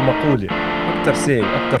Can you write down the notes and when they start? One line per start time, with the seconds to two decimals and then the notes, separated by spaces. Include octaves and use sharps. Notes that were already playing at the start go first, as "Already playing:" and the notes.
Already playing: A3 D#4 A#4
0.50 F3 A3 D4
1.42 A#3 F4 C5 D#5